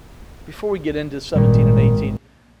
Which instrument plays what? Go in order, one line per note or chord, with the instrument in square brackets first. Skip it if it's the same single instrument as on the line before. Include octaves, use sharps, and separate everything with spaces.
[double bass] G#1 [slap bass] A#2 G3 [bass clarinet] D#3